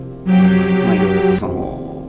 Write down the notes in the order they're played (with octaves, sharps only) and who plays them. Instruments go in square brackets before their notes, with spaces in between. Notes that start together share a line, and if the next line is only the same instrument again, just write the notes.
[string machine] F#3 G4